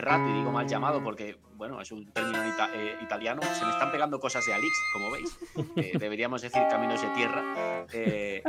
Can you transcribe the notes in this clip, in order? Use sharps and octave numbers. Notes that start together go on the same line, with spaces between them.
C#3 B5 C#7
C4 F#6 F7
E4 B5 G6 B6
F3 E4 A6
D#6 E6 D7
D#6 C7
C#4 G4 D#5 G5
F2 A3